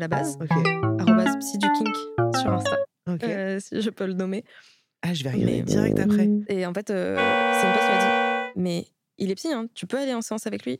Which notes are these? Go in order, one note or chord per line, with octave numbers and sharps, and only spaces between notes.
C#3
E3
G4
A2
A3
C#4
D4
A4
A#2
C4
G#2
C#5
A#1
G#1
G#3
A#3 B4 C#5 G5